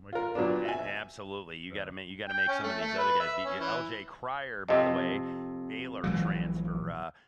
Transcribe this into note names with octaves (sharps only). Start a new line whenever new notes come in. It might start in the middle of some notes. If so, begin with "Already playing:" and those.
F4 A#4
A#2 F#3 B3 D4
E5 G#5
G5
C#4
A3
A3
B4
E5
C#4
E3
F2 C3 D#5
A#1 E3 F#3 G#3